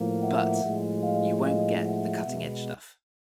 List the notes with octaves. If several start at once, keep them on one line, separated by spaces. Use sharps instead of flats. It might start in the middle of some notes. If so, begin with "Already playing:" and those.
Already playing: A2 F3 A#3
E5 F#5
A2 F3 G#3
D#5 F5
D#5 F5
E5 F#5
B2 G#3 B3